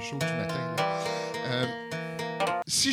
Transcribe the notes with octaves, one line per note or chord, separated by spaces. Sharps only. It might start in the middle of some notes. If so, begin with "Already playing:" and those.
Already playing: A#3
E3
F4
E3 G3
A#3
A#3
A#3
E3
A#3
G3
F3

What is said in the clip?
show du matin. Là. Euh, si